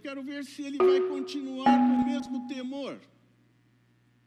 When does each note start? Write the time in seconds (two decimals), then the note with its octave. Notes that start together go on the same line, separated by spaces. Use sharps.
0.80 F#4
1.66 B3